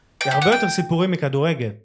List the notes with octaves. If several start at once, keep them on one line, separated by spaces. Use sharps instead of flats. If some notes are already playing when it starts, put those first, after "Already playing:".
G5
G4
F#5
G5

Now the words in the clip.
היא הרבה יותר סיפורים מכדורגל.